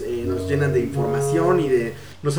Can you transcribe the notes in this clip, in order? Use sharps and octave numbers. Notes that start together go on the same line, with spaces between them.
F#2
C#3